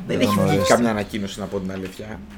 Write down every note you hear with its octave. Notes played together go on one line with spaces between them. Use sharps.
D#5
C6
C#5
F#5
C5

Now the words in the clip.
Δεν για έχει τον βγει Ορέστη. καμιά ανακοίνωση να πω την αλήθεια.